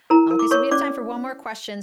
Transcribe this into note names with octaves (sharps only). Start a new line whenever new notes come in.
E4 A#4 A#5
A#4
D6
A#4 C#5 C#6
C#4 D5 D6